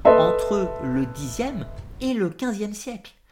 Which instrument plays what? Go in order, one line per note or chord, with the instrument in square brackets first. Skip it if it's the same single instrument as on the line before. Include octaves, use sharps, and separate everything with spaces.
[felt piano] A4 B4 D#5 E5 C6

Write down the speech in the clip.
entre le Xe et le XVe siècle